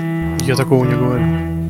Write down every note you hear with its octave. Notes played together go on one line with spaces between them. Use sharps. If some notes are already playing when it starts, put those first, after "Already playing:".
Already playing: E3
D3
E3